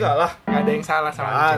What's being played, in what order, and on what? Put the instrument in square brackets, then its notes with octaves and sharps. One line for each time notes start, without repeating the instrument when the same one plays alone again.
[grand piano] G3 A3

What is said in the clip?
Nggak lah. Nggak ada yang salah sama Nggak bucin.